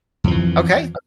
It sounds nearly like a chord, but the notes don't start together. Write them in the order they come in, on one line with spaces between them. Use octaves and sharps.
F2 F3 E3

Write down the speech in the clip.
Okay.